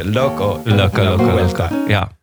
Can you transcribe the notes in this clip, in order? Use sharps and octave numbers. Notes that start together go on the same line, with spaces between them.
D#2 A4 C#5
A#2 G3 B3 D5
F#3 G#3
F#3 A#3 F#4 C5
C#4 D#4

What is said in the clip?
Loco. Loco, loco. Ja.